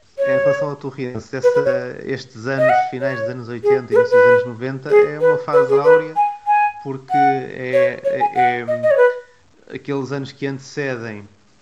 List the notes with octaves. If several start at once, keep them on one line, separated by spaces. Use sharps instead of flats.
C#5
B4
B4
C#5
D#5
F#5
C#5
G#4
G#4
B4
B4
G#4
B4
B4
G#4
B4
G#5
G#5
F#5
C#5
C#5
G#5
F#5
D#5
D#5
C#5
B4